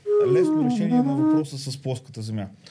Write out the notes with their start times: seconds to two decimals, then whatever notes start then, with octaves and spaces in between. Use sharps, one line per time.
0.06 G#4
0.25 F#4
0.43 D#4
0.62 B3
0.76 G#3
0.89 B3
1.04 C#4
1.18 D#4